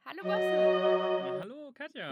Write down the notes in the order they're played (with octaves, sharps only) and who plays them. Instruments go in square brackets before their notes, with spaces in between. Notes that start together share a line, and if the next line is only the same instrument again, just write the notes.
[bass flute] F#3 [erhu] D#5